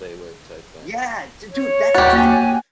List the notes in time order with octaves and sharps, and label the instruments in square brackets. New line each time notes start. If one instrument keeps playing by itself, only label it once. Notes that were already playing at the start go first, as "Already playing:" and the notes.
[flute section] C#5
[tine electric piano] D#2 A6 [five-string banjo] F#4 G4
[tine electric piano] A#3 [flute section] G#5